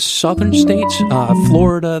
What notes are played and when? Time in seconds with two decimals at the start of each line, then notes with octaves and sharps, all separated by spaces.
0.24 E4
0.37 F#2
0.52 D4
0.67 D5
0.83 B5
1.00 G#3
1.15 A#5
1.29 F#3
1.44 B2
1.57 A#1